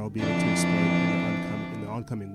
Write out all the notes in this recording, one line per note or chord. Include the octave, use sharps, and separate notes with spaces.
F2 E3 D4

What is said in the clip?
I'll be able to explain in the oncoming in the oncoming